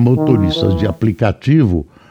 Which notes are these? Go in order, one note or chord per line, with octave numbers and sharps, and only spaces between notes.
D#3
E3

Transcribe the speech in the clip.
motoristas de aplicativo,